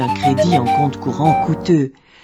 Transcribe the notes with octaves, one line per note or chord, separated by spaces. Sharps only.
A#5
G2 A5
F#5
G2
D#5
A#3 F#5
G2 G5
A#3
F#3
A1 G5
A#3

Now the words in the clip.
un crédit en compte courant coûteux.